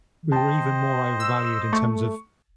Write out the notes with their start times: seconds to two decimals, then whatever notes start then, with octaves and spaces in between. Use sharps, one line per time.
0.32 C5 D#5 G5 A5
1.20 E6
1.73 A3 C#6